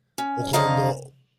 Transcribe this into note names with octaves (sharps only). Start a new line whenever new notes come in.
C#4
F2 D3 D#5 F5 A#5